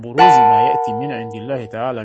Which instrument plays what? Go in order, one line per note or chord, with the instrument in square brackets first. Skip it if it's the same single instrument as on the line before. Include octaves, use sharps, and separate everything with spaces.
[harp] A#4 F#5 A5 B5